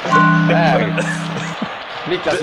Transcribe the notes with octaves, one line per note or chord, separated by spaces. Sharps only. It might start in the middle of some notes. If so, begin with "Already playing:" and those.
E3 G3 D4 C6 C#6 F#6